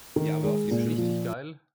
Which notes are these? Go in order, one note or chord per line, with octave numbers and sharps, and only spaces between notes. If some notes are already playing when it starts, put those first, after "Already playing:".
D#3
G#3
A#2
F3